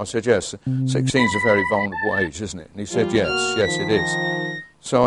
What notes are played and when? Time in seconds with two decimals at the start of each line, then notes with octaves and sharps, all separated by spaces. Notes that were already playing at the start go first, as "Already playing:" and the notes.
0.66 C3
1.16 B5
1.92 A5
2.92 F3 G3 F4
3.26 B2 A#3 F#4 F6
3.64 D#3 F3 B6
3.95 A#6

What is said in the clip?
I said, yes, 16 is a very vulnerable age, isn't it? And he said, yes, yes, it is. So